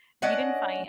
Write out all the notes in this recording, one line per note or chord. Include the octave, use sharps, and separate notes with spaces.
C#4 D4 D#5 F#5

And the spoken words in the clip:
We didn't find.